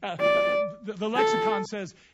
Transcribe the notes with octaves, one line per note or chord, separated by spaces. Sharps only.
D5
A4